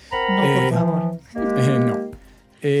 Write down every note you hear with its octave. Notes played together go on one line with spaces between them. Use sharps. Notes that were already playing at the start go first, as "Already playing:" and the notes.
C4 A#4 F#5 A#5 B5
E3 F3
D#3 G#3 A#3 G4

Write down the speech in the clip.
No, por eh, favor. Eh, no.